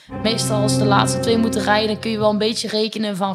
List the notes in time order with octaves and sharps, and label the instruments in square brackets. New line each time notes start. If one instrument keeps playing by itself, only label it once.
[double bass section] C2 F#2 C4